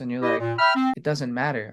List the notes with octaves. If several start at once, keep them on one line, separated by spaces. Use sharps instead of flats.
E4 G4 D#5
A#2
E5 G5 B5 F6
C4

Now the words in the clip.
And you're like, it doesn't matter.